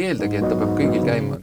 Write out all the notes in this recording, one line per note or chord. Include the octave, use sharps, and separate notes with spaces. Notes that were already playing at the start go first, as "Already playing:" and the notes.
G#2
F#3 B3 F#4 D#5
G#2
F#3 B3 F#4 D#5
C#3